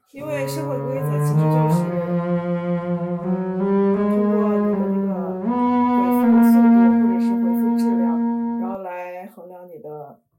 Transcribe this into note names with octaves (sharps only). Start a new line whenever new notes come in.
C#3
D3
D#3
F3
F#3
G3
G#3
G3
F#3
B3
A#3
A#3